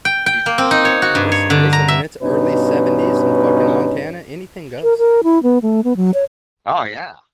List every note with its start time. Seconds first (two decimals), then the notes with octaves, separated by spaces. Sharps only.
0.05 G5
0.26 G5
0.46 A#3
0.58 C4
0.71 D#4
0.85 C#5
1.02 F#4
1.15 G2
1.32 C#5
1.50 D3
1.73 A#5
1.88 E5
2.22 G2 B2 C#4 D#4 B4
4.83 A#4
4.98 A#4
5.24 E4
5.43 B3
5.62 A3
5.84 B3
5.97 F#3
6.14 C#5